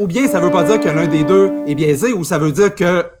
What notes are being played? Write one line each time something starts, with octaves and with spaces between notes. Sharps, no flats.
G3 A#3 D4